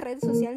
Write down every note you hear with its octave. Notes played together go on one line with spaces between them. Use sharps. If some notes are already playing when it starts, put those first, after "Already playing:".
E3 A#3 A#4